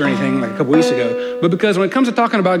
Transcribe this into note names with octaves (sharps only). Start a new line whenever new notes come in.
G3
B3